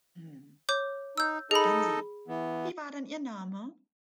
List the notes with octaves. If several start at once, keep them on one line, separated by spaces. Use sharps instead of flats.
C#5 D6 G6
D#4 E6 G6
D#4 G#4 A4 D#5 B5
E3 B3